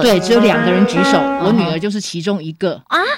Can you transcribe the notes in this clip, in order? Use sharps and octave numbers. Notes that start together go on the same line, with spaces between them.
G#3
F#3
G#3
A#3
B3
C#4